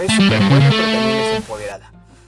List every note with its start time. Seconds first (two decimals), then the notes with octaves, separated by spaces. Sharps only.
0.09 A3
0.20 G3
0.30 A2
0.40 G2
0.49 C#3
0.60 C#3
0.70 A3